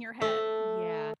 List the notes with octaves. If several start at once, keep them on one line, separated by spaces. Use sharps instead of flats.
A3